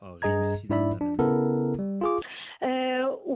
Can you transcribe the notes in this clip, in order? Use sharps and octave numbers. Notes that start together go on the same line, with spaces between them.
G2 G#4 D#5 A#5 G#6
G#2 D4 E4 D5 E5 B5
D4
C#3 B3 E4 A4 A#4
G3
F4 G#4 D6